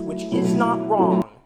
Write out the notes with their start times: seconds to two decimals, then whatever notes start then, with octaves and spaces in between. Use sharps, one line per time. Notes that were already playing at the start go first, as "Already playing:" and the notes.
Already playing: F#3 A3 E4
0.31 B2 F#3 A3 E4
0.99 F#3 A3 E4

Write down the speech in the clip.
which is not wrong